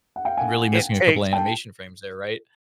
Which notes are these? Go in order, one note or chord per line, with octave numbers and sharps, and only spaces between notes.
F#5
F5 G5
F#5 G#5
G5 A5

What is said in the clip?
really missing a couple takes- animation frames there, right?